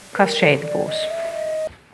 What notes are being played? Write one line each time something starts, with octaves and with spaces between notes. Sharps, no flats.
B4
A#4
A4
D5
D#5
E5
D#5